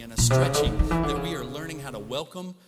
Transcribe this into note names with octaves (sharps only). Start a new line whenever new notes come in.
A#2
C3
C#3
D3
D#3
D#3
E3
D3
C#3